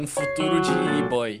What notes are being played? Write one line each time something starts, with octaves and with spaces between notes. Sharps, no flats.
C#5 C7
F#3
F3 C4 G#4
A#2 A3 A6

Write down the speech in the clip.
Um futuro de boy.